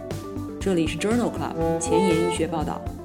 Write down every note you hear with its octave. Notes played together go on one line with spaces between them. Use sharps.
E3
A4